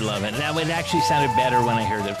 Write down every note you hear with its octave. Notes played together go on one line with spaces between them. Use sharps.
A5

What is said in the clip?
love it. Now it actually sounded better when I heard it.